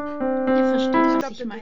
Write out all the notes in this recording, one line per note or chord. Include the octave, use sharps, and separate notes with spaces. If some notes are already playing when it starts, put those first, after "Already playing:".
Already playing: D4
C4
C4
E4